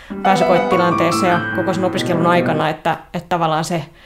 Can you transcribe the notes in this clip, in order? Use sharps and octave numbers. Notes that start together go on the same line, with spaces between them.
G3
F#5
B3
E5
G3
F#5
A2 C#6
A2 D6
A2 E6
F#6
A2 G6
A2
A2
B2
G3
B2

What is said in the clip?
pääsykoetilanteessa ja koko sen opiskelun aikana, että, että tavallaan se,